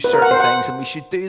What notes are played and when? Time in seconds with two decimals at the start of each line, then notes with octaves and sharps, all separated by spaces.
0.04 B4
0.13 A#4
0.22 F#5
0.31 C5
0.40 F#5